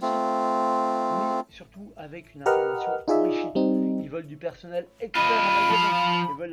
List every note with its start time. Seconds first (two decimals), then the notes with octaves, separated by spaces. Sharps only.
0.02 A3 C4 F4
2.46 G4 A#4 B4 D#5 F#5 F6
3.08 D#4 F4 G#4 D5 E5
3.55 G3 C4 D#4
5.15 F4 D#5 B5
5.70 F3 F5